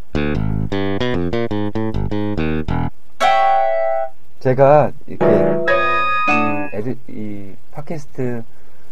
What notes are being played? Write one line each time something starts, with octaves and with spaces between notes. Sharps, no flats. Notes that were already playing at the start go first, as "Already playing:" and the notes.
D2
G#1
G2
B2
F2
A#2
G#2
A2
G1
G#2
D#2
E1
C#5 E5 F#5 G5
D#3 F#3 G#3 F4 B4 D5 E5 G#5
C5 C#5 B5 D#6 G#6 A#6
D4 F#5 D#7 E7